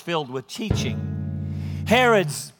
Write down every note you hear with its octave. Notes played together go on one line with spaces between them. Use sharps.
F#2 A2 D3 G#3